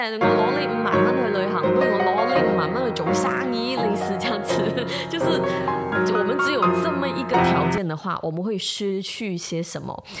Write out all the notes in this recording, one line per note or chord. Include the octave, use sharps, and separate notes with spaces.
G#2 D#3 F#3 C#5 F5
G#2 D#3 F#3 C#5
G#2 F#3 C5
C5 D#5
D#5 F#5
C#5 F5
F5
F2 D#3 F#3 C5 D#5
G#2 F#3 C#5 F5
F#2 D#3 F#3 F5 G#5
D#5 F#5
C#5 F5
F#2 C#3 F3 C5 D#5
F2 C3 D#3 F#3 C5
C#5
G#5 C6
G#2 F#3 F6 G#6
D#6 F#6
C#6 F6
F#2 F3 C6 D#6
F2 C3 F3 F#5 A#5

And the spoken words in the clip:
我攞呢五萬蚊去旅行，不如我攞呢五萬蚊去做生意，类似这样子。就是我们只有这么一个条件的话，我们会失去些什么？